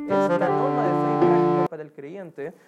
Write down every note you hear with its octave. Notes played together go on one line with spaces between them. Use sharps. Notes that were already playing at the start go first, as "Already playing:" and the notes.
Already playing: D4
D3 G3
F3
F3
D3 G4
F3
F3